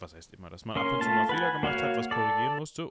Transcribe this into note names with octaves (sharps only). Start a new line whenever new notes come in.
A#3 C#4 C6
A3 F4 A5
B4 F#5 G#5
A#3 F#4 C#5 F5
A4 D5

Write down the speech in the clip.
Was heißt immer? Dass man ab und zu mal Fehler gemacht hat, was korrigieren musste.